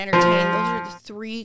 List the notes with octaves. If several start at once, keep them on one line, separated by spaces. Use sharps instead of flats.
F3